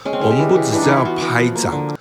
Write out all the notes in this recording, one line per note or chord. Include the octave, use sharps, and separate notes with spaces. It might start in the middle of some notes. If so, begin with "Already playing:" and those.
G#3 C#4
C4
G#3 C#4
G4
E3
E3
E3 D4
D#4
E3 E4
F4
B3 F#4
E3
F3
A#3
D3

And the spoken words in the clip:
我们不只是要拍掌、